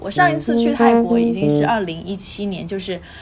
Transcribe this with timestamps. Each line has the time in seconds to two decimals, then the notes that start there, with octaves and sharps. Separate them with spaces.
0.16 D3
0.48 A#3
0.79 A#3
1.10 A#3
1.42 D3